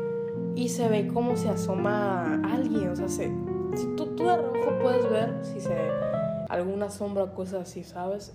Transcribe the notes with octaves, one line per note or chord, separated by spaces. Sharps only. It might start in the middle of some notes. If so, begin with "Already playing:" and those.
Already playing: C#3 E3 G3 A#4
A#2 F3 A3 C4
C3 F3 G#3 B3
G#2 F3 G#3 A4
B2 F#3 B3 F4
G#2 F3 G#3 D#4
D4
F2 D3 G3 A#3 D4
F4
F2 C3 E3 G3 B3 F4
F#4
C#3 F#3 B3 G#4
A#2 F#3 A#3 A#4
A#4
B4
A2 F#3 A#3 C5
A#4
B4
C#5
C3 E3 G#3 C4
C3 D#3 G#3 C5
C#5
D5
D#5
C#3 E3 G#3 E5